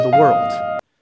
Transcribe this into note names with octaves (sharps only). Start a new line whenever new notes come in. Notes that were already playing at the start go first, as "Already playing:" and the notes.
Already playing: D#5
F5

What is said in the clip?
the world.